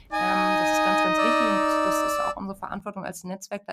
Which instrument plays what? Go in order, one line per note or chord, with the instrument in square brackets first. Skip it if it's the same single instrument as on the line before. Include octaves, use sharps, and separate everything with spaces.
[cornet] D#4 [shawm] D#5 [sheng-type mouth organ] G#5
[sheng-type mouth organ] D5 E6